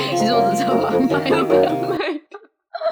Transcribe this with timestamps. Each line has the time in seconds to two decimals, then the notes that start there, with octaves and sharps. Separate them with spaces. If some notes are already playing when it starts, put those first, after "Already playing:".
Already playing: C#3 C4
0.12 F3
0.18 G#2
0.32 F#2 A#3
0.51 A#3
0.71 F#2 A#4
0.78 F2
0.90 F2 A#3
1.10 F#2 D#3
1.30 F2 D#3
1.50 F#2 A#3
1.69 C3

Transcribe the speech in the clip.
其实我只是要把它卖，把它卖掉。